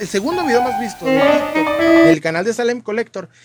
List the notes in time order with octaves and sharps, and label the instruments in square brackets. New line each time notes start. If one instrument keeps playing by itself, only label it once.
[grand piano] G#5
G5
F#5
G5
[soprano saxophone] C4
[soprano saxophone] C#4 [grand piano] D5
[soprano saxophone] D4 [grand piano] D#5
[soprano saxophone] D#4
[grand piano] D5
[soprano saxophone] E4 [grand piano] E5
[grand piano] D#5
D5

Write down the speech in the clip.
el segundo video más visto de TikTok del canal de Salem Collector